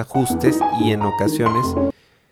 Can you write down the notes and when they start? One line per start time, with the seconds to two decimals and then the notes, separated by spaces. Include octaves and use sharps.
0.14 F#5
0.30 E2
0.46 D#4
0.61 G#5
0.80 G#2
1.01 A#5
1.26 D#3
1.46 C6
1.63 F1
1.77 C#4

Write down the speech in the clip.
ajustes y en ocasiones